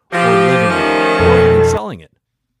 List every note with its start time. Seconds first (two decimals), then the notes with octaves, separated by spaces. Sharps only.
0.13 F3 G4 E6 G6 A#6
0.70 D#3 F3 A3 C#4
1.20 F2 B2 A4